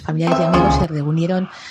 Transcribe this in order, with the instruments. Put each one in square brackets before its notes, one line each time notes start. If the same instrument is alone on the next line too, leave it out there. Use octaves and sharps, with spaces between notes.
[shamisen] C4 E5
[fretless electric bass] D#2 [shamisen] C#4 F4 G#4
[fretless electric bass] C#2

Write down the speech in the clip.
familiares y amigos se reunieron